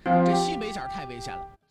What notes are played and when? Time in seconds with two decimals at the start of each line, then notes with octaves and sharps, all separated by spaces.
0.06 F3 C4 F4
0.30 G4